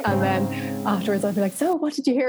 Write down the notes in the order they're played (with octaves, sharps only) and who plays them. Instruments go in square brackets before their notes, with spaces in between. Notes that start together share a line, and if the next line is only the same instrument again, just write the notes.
[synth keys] G#2 C#3 C4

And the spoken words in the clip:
And then afterwards, I'll be like, so what did you hear?